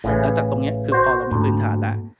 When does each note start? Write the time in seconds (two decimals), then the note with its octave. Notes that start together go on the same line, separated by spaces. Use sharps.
0.04 A1 A2 C#3 E3
0.92 F#4 C5
1.31 D2 G#2 A#3 C4